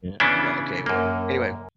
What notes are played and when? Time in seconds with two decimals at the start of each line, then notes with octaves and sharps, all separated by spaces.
0.20 C#3 E3 B3 C#4 D4 E4
0.86 F#2 A#3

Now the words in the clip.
Oh, okay, whatever. Anyway,